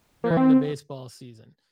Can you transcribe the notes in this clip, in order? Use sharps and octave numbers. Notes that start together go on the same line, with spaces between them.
A#3
E3
C4